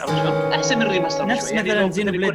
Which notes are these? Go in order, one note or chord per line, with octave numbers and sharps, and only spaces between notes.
D#3 E3 G#3 C#4